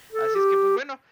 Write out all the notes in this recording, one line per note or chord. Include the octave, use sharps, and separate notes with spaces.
A4
G4